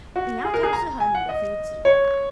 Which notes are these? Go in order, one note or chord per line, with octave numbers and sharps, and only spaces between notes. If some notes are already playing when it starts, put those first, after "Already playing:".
F#4
G#4
A#4
G#4
A#5
G#5
F#5
D#5
C#5